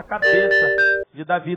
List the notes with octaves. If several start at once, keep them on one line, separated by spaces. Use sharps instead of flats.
G4 A#4 D5 A6
A6
G6